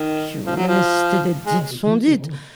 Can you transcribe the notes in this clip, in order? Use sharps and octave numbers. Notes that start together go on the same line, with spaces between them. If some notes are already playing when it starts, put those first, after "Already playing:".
Already playing: D#3
F3
F#3
F3
G#3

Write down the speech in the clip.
qui ont la nécessité d'être dites sont dites.